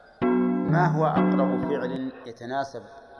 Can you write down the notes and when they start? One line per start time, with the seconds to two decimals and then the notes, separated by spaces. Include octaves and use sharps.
0.22 F#3 B3 D4 F#4
0.68 D#3
1.16 F#3 B3 D4 F#4
1.63 F3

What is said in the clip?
ما هو أقرب فعل يتناسب